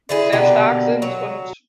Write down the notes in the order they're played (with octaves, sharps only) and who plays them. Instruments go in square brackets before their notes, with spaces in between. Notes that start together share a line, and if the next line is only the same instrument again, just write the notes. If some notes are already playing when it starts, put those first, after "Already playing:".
[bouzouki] D3 E4 G#4
B2 D3 A#3 G4
F#3